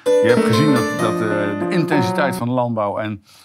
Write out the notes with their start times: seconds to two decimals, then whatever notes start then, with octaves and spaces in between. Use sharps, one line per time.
0.06 D4 B4
0.29 A#4
0.37 A3
0.53 C5
0.68 D4
0.76 D5
0.99 F3 D#5
1.30 D4
1.61 F3
1.92 F#3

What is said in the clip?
Je hebt gezien dat, dat eh, de intensiteit van de landbouw en